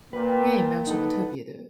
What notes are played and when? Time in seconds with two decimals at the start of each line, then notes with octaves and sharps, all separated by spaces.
0.13 A#2 A#3 B4 G5
0.87 D#4 A4 B4 F#5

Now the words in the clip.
应该也没有什么特别的